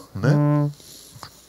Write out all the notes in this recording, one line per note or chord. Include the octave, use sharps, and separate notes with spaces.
D3